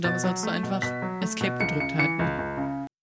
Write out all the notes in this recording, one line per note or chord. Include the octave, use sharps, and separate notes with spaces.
B2 A6
F#3
A3
B2
B2 B6
F#3
A3
B2
C#2 C#7
C#3 C#7
E3 C#7
C#2
C#2
C#3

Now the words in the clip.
Da sollst du einfach Escape gedrückt halten.